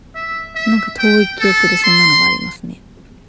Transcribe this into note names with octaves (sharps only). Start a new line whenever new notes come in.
E5
E5
G5
A4
C6